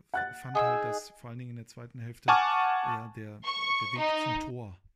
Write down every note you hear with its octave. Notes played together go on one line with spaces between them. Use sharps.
F#5 F#6 A6
D#4 G#4 G#5 C#6 E6
F#5 G#5 A5 C#6 D6 F6
C#6
D#4